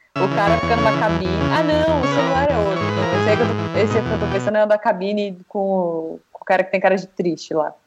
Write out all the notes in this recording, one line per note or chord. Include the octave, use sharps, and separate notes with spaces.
C#3 E5
E3
E2 C#5
E2
C#3
E3
E2
E2
C#3
E3
E2
E2
C#3 C#5
B4
E3 A#4
B4
E2
E2
E3
G#2 C#5
B4
E3
A#4
G#2 G#4
E3 G4
G#2
E3
G#2
B2 D#4
E2
B2
G4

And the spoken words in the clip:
O cara fica numa cabine. Ah, não, o Não, celular é é outro. outro, não, esse esse, aí que é eu tô, esse aí que eu tô pensando é o da cabine com o, com o cara que tem cara de triste lá.